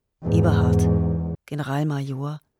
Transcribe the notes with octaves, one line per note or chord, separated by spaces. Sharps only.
E2 G#2